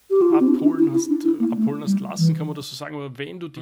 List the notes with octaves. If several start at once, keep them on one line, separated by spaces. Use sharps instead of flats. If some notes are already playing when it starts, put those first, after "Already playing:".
G4
F4
E4
C4
D4
D4
E4
E4
D4
E4
A#3
A3
G3
E3